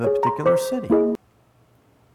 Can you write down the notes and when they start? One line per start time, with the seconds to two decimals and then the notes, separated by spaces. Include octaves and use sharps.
0.04 G#4 C#5
0.23 A#5 C6
0.46 C5 D6 B6
0.90 A#3 E4 G#4 D#5